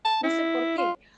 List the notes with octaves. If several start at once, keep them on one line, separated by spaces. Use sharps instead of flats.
A5
E4
F4